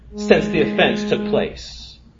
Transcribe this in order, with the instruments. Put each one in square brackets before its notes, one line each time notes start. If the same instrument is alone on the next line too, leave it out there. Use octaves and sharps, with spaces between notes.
[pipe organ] G#3